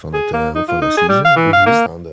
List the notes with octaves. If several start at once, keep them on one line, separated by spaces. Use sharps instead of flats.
G#4
A#3
D#4
F4
D#4
G#4
G3
F5
E3
F5
A#3